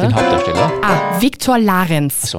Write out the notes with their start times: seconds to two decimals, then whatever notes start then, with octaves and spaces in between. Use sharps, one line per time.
0.16 F#3 B3 C4 E4 F4
0.38 C#5
0.55 E4 F4 A#4 D5 E5 F5
0.68 C3
0.88 D3 G3 G#3 A#3